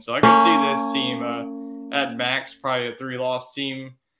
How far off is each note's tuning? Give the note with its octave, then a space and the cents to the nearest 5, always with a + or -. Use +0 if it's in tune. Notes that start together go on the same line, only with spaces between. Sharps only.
A#3 -40 C#4 +0